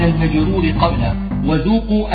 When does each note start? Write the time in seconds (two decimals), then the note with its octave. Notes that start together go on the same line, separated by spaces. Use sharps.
0.01 A1 G#2 E3
0.40 G2 B2 D#3
0.53 F#2
0.76 C#2 G2 C3
1.12 G3
1.31 G1 G3 B3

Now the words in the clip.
المجرور قبله. وذوقوا